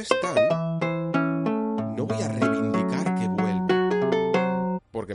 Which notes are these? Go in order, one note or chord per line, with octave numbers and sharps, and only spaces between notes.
C5
C#5
D#5
E3 E5
E3 C5
E3 C#4
A3
A2
A2
A3 C#4
F#3
F#3
F#3
F#3 F#4
G#4
C3
A4
F#3 C5